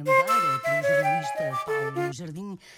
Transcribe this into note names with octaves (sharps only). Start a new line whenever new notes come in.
C5
E6
E5
C#5
G5
G#5
D#5
D6
A4
F4